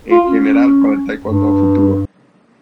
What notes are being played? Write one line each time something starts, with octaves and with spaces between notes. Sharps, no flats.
F4
C#4
G2